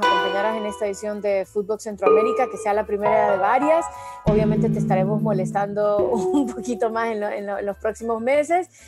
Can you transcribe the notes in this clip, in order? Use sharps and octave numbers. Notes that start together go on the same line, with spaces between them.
F4 G4 B4
A4
B4 F5 G#5 A#5 B5
C#5 F#5 F6
G#5 B5 D#6
D#3 E3 G3 A3
F#4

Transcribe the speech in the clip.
acompañaras en esta edición de Fútbol Centroamérica, que sea la primera de varias. Obviamente te estaremos molestando un poquito más en, en los próximos meses